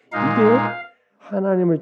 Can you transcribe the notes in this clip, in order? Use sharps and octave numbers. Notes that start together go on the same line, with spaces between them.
A#2 G#3 D#4 F5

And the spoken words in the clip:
이게 하나님을